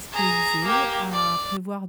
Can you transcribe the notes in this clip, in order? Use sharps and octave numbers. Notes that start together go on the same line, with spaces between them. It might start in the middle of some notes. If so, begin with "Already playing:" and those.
G#4 A#5
A#3 G4
D5